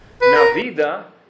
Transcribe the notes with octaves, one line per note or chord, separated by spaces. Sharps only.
B4
A#4